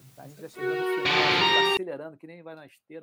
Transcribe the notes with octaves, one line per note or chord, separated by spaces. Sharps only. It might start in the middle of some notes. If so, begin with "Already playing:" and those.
F#4 A#4
D3 F3
G4 A#5